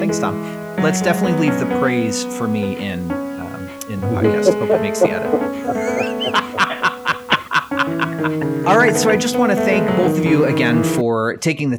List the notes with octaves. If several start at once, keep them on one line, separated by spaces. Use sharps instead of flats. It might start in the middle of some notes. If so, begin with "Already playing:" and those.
Already playing: E3
G#3
F#3
G#3
B3
C#4
B3
B3
C#4
B3
G#3
G#3
A3
A3
B3
C#4
B3
A3
B3
C#4
E3
E3
D#3
C#3
D#3
A3
B3
B3
B3
A3
G#3
F#3
D#3
C#3
D#3
E3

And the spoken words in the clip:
thanks, Tom. Let's definitely leave the praise for me in um, in the podcast. Hope it makes the edit. All right, so I just want to thank both of you again for taking the